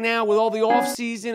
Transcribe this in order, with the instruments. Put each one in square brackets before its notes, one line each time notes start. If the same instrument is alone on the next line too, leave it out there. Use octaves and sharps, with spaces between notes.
[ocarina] E5
[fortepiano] B3 C#4 D4 [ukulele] G#4 [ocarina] F#5